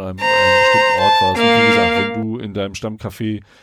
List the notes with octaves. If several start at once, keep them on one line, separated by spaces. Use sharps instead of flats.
C5 A#5
A5
A#3 F5